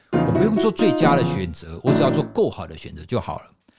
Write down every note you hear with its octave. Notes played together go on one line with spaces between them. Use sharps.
E2 C#3 F3 D#4 F4
E4 F#4
E4 F#4
D#4 F4
E2 C#3 F3
A1 A2 F#3 D4 E4